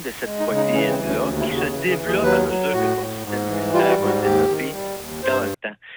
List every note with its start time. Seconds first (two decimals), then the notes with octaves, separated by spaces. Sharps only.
0.24 G#3
0.40 D#4
0.49 C#3
0.56 D#4
0.73 E3 C#4
0.90 C4
0.98 D2
1.07 C#4
1.24 D#2 C#4
1.40 E4
1.49 C#3
1.57 F#4
1.73 E3
1.90 G#4
1.99 D#2
2.07 G#4
2.23 F#3 B4
2.48 F#3
2.73 A2 F#4
2.98 A2
3.23 G#2
3.49 E3
3.73 G3 F4
3.90 F#4
3.98 G#2
4.06 F#4
4.22 D#2 G4
4.48 D#3
4.73 G3
4.98 D#2
5.23 G2 C5